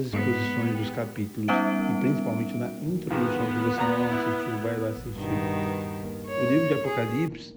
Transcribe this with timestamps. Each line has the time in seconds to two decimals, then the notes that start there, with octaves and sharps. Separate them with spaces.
0.13 G#2 B3
1.48 G3 B3 C#4 D#4 E5 D7
3.11 G#2 D#3 F3 B3
3.78 A#2 A#5
4.11 E4
5.17 G2 B2 D#3
6.27 C#5
6.87 G#4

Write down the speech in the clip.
as exposições dos capítulos e principalmente na introdução, se você não assistiu, vai lá assistir. O livro de Apocalipse,